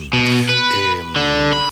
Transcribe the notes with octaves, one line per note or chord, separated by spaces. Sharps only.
B2
B4
D3
B5